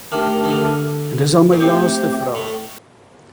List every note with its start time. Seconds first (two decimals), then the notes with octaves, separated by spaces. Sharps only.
0.12 D#3 A3 D4 G4 A#4
0.44 D#3
0.49 D3
1.53 A#2
1.60 C3 A3 C4 G4 C5
2.35 A2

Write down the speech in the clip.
En dis al my laaste vraag.